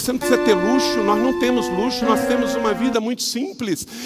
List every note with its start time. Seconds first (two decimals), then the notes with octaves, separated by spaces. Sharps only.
0.22 D4 F4 A5
1.46 B3
2.01 A#3 C4 C#5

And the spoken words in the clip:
Você não precisa ter luxo, nós não temos luxo, nós temos uma vida muito simples.